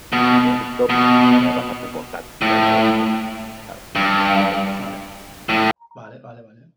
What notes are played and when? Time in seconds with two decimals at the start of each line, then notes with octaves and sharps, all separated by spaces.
0.13 B2
0.90 B2
2.42 A2
3.95 G2
5.49 A2